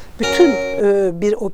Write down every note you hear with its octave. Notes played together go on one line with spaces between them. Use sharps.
F#3 C#4 A#4 C#5